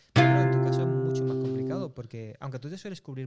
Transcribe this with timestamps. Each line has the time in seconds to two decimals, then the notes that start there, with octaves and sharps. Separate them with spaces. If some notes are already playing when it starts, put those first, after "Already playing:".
0.16 C3 E4 F4